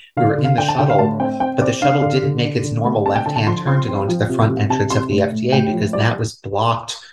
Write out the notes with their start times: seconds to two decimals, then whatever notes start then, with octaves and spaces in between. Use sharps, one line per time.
0.17 D3 F5
0.30 D5
0.38 D3
0.45 F5
0.58 D3 G5
0.68 A5
0.79 D3 G5
0.90 F5
0.99 A2 A5
1.20 C4 G5
1.40 C4 G5
1.61 C4 D5
1.81 D4 F5
2.02 D3
2.23 D3
2.43 D4
2.63 D3
2.85 A3
3.05 C4 A5
3.15 G5
3.26 D3 A5
3.36 A5
3.47 F3 C6
3.67 C4 C6
3.88 C4
4.08 F3
4.29 C3
4.49 C3
4.70 C3 A5
4.90 C3 C6
5.12 A2
5.32 A2
5.52 A2 G5
5.73 F3
5.93 G3 D5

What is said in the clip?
we were in the shuttle, but the shuttle didn't make its normal left-hand turn to go into the front entrance of the FDA because that was blocked